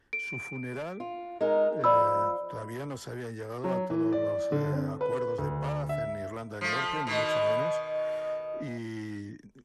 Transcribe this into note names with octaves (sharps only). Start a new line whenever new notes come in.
D7
F4
G#3 D#4 A#4
F3 D5 B5 E6
F#3
E3
D5
D3
C4
B4
D2
E5
F3 A3
B2 D#3